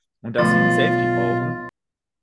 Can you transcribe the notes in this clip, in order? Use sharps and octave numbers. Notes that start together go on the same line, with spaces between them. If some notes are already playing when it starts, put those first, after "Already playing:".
B1 D3 F3 A3 F4 C6 A6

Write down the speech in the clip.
und dass sie einen Safety brauchen,